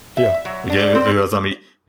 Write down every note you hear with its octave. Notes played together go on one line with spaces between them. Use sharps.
E5
F#3
D4
C4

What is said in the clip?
Ja. Ugye ő, ő az, ami